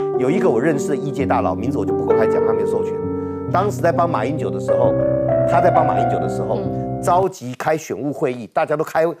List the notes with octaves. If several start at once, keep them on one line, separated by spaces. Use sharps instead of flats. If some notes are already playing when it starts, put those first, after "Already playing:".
Already playing: D3 G4
F#4
A#3
F#4
G3
F#2
D3
G4
A#3 A4
A#4
G3
F#2
B2
C4
G3
C#5
C2
D5
B2 E5
F5
C4 F#5
F5
G3
C2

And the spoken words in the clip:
有一个我认识的一界大佬，名字我就不公开讲，他没有授权。当时在帮马英九的时候，他在帮马英九的时候。召集开选务会议，大家都开